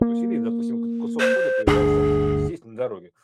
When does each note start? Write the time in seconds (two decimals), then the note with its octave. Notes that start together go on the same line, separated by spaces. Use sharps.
0.01 A#3
1.20 C5
1.67 G1 D2 D4 G#4